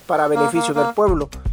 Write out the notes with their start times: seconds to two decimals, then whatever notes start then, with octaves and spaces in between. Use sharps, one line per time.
0.14 A4
0.34 A#3
0.55 A#3
0.75 A#3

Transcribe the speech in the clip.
para beneficio del pueblo.